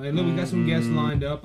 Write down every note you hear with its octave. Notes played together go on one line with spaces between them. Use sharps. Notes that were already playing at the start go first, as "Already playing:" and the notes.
C3
A#2